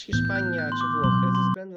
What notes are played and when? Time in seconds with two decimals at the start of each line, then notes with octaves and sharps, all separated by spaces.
0.12 A2 E3 B3 G6
0.25 G6
0.36 F#6
0.59 F#6
0.72 C6
0.81 D6
1.04 B2 F#3 C4 C6
1.35 C6